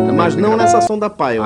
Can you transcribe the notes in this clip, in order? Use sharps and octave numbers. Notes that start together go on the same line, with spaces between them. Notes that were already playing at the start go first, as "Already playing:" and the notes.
Already playing: A2 F#3 A3 C#4 E4 F#4
F4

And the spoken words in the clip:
Mas não nessa sonda Pioneer.